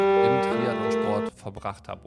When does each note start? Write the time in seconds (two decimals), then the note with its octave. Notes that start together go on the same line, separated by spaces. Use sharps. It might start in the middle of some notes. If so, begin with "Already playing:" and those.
Already playing: G3 G4
0.17 A#4
0.51 A3 F4
0.85 A#4